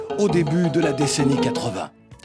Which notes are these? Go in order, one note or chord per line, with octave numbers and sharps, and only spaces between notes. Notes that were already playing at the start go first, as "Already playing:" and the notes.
Already playing: A4
C#3
D2
E3
E3
E3 G#4
C3 G#4
E2 A4
B4
E2 A#4
E3 B4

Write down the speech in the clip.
au début de la décennie 80.